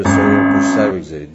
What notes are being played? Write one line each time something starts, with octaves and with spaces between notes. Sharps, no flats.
G#1 F#2